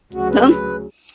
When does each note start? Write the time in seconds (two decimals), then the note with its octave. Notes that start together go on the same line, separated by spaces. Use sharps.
0.13 D2 C#3 F#3 F#4
0.30 B4
0.47 B4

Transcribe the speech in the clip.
Sånn?